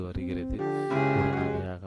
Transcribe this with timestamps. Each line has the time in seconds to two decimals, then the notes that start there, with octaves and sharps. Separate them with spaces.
0.15 C4
0.59 D3 F3 G4
0.90 F#1 C#2 C#3 E4 G#4 E5
1.33 G#3 F#4 G4